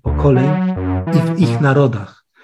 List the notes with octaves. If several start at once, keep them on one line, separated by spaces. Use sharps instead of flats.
D2
F#3
F#2
E3
A#2